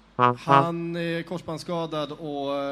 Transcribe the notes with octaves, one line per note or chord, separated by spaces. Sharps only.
B2
C#3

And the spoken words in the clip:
Han är korsbandsskadad och